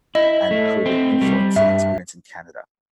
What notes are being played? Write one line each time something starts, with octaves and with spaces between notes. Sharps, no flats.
E4 D#5
A3
C4
G3
G2 E5